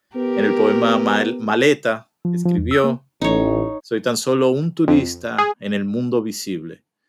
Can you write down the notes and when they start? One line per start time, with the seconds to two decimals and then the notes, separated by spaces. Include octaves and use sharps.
0.16 B3 G4 A#4
2.25 F3
2.46 F3
2.58 E2
2.71 E6
2.84 A#3
3.21 A1 D#4 C#5
4.88 F2
5.38 G#4